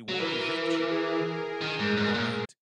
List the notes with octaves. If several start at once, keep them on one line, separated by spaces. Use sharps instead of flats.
F#3
E3 A#4
G#4
D#3
G#2
G#2
A#2